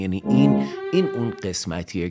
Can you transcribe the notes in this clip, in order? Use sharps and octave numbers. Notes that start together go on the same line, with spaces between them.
D#2 C#3 G#3 F4
G4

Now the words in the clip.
یعنی این این اون قسمتیه